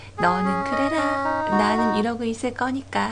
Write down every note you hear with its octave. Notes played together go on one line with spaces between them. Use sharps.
G#4
C#4
D#5
C#4
D#4
F#4
D#4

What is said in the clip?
너는 그래라. 나는 이러고 있을 거니까.